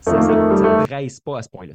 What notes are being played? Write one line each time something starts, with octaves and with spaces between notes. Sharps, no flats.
F2 D#3 A3
A#3
A3
G3
A3